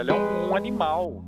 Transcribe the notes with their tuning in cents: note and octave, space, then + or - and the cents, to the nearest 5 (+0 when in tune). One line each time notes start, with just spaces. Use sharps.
G#3 -5 B4 +0 G5 +0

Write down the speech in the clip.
Ela é um, um animal.